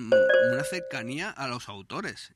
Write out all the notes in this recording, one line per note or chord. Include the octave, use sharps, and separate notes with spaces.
C5
D5
C5